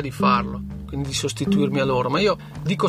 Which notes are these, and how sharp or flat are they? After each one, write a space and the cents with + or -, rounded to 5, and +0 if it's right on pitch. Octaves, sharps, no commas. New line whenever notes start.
G3 +20
G3 +20